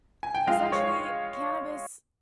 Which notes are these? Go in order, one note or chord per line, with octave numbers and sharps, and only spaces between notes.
G#5
G5
G#3 F4 F5
G#3 C#5 C#6